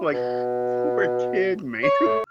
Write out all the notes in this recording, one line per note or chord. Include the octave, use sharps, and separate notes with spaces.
B2
C#5
A3